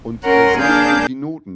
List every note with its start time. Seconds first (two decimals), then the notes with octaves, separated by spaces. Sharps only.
0.24 C#4 A#4 F#5 C6
0.59 A#3 D4 G#4 F5 A5 G6